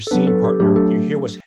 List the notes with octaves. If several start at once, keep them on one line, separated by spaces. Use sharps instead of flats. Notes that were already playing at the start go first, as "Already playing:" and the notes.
A4
F#3 B3 D4 B4
A4
G4
F#3 A3 D4 G4
A4